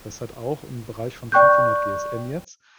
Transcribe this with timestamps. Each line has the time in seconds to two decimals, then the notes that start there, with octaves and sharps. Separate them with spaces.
1.32 D5 G5 C#6 F#6 G6